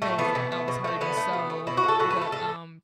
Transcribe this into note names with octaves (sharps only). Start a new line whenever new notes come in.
A2 A3
E3 A3 B3
B2
A3
B2
F#3 A3
D3 B3
A3
B2
A3
B2 E4
F#4
A3 A4
A2 F#4
B3
A3
A4
A2 A4